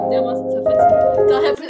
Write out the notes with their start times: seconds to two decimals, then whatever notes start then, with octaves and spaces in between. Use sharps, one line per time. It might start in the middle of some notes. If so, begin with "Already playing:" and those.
Already playing: G#2 F3 C4 G4
0.66 D#5
0.79 F5
0.92 D#5
1.04 C5
1.18 G#4